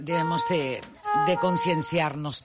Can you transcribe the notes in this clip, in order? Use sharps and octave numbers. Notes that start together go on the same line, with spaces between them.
A#4
G#4
A#4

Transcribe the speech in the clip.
debemos de, concienciarnos